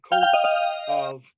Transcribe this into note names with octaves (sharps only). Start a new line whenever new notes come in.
F5 G5
F5 G5
D#5 F5
D#5 F5